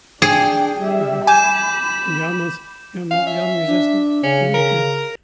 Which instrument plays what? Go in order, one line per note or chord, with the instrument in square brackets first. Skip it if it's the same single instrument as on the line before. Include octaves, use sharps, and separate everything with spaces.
[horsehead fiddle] D4 G5 [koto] G#4
[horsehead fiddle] G3 E5
[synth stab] G#5 [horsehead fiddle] B5 [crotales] D6 G6 E7
[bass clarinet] C#4 [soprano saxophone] F5
[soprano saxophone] E5
[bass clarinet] D4
[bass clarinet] C#3 [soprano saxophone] C#4
[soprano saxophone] A#4